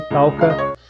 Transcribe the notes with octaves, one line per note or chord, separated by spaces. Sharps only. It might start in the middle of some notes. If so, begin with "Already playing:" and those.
Already playing: D#5
C#2
C#2 F5
D#5
C#5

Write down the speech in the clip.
Talca